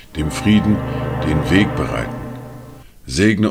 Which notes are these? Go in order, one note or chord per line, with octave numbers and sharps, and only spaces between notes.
C#2 B2 D3 D#3 A#3 C4